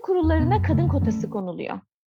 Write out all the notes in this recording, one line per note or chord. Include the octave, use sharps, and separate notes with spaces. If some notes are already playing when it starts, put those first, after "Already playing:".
E2
B2 B3
F#2
C#3 E3 A3
F#2
E3 A3 C#4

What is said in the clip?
kurullarına kadın kotası konuluyor.